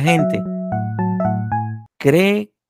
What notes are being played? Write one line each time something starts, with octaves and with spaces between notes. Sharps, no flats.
F#5
F#3 E5
F#3
A2 F#5
F#3 A5
E5
A2 F#5
A2 G#5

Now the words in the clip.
gente cree